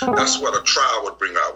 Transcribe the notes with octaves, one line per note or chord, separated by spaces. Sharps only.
C4
B3
G#4
C4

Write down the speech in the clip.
That's what a trial would bring out.